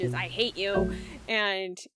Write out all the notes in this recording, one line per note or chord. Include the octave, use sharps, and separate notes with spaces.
B2
A#1 F#3 A3 F#4 G6